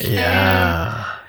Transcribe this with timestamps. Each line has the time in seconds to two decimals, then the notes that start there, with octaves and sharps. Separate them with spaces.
0.17 B3
0.32 C4
0.45 B3